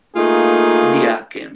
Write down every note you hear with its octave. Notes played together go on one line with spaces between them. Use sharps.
A3 A#3 D#4 F4 G#4